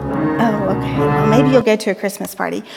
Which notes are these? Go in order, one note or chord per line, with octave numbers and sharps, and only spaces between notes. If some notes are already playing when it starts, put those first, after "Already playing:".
Already playing: D2 C#3
D#3
C#2 B2
D3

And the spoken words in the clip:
Oh, okay. Well, maybe you'll go to a Christmas party.